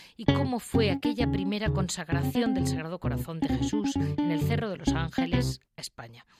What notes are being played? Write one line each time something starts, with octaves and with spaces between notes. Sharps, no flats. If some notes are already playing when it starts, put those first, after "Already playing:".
F#2 C#3 C#4
F#2 C#3 C4
C#4
D4
D#2 C#3 C#4
D#2 C#3
F2 C#3 C#4
C4
B3
C4
F2 C#3
C#2 B2
C#4
C#2 B2 C4
C#4
D4
C#4
F#2 D3 C#4
D4
F#2 D3
C2 C3 C#4
C4
C2 C3 B3